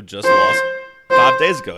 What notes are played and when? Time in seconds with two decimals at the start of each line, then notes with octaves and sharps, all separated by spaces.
0.25 C5
1.11 C5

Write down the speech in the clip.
just lost five days ago.